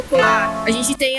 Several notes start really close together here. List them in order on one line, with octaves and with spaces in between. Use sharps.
F3 A4 A3 C#4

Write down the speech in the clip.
ocular. A gente tem